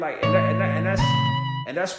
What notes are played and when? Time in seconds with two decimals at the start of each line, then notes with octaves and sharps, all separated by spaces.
0.23 A2 E3 A3 C#5
0.98 C3 D#3 B5